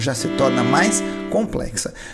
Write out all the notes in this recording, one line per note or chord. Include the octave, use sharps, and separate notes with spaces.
G3 D4 E4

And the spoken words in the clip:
já se torna mais complexa.